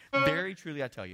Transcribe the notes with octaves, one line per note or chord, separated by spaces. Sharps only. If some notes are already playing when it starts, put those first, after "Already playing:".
C#4